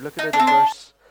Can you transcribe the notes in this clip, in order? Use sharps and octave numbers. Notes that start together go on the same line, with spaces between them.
D#4
D4
C4
D4